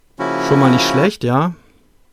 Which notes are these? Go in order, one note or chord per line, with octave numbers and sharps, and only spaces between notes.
C#3 F3 A#3 C#4 E4 F#4